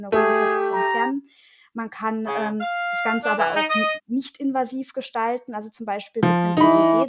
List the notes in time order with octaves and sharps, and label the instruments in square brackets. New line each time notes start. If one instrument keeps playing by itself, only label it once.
[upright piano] A3 [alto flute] G4 [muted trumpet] G#4
[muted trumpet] A#5
[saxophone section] C#3
F5
D4
E3
D#4
D#5
[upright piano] F3
[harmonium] E3 [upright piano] D#4 B5